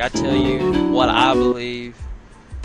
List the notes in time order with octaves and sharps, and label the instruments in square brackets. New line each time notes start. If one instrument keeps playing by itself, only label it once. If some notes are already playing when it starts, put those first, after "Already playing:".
[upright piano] E1 [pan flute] E4
[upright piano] D2 [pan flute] G4
[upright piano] D2 [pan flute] G4
[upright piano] F#3 [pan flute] F#4
[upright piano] D4 [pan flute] E4
[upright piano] D4
A2
D4
[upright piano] B3 [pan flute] F#4